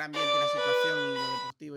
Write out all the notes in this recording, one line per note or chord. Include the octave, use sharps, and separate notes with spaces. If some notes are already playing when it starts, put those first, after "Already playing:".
D5
B4
B5